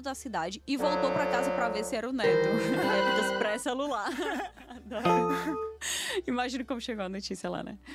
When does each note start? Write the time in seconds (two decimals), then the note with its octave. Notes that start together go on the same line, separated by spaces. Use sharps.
0.80 F2 D3 F#3
2.24 D#3 E3 G3 A#4 C5
2.82 G3 C4 B5 F#6
5.05 F3 A4 D#6